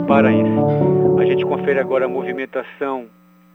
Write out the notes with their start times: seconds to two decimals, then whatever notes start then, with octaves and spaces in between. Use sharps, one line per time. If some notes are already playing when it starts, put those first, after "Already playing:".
Already playing: F3 D4
0.09 A2
0.32 D4
0.56 D3
0.81 F#3
1.05 F#3